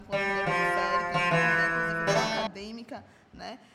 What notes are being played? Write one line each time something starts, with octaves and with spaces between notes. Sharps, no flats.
G3
F3
F3
E3
G3
A3